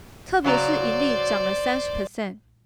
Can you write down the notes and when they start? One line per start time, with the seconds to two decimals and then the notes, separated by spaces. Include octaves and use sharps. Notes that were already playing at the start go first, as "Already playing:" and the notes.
0.44 C#3 F#3 C5 D5 A#5